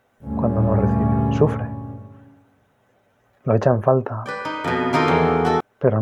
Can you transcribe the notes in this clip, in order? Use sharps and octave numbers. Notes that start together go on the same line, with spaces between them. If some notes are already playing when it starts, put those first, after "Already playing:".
D2 G2 A#2 G3 C#4
B4 D5 G5
D#4
F2 B2
D#3 A#3 D#4 F4 A4
E2
F#4 A4 D#5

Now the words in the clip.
cuando no recibe. Sufre. Lo echa en falta, pero